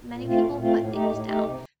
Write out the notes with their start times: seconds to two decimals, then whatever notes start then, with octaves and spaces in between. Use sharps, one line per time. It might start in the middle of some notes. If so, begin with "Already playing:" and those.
0.08 A#2
0.26 A3 C4 F4
0.43 A#2
0.59 A3 C4 F4
0.76 A2
0.92 A3 D#4 G4
1.08 A2
1.26 A3 D#4 G4
1.43 C3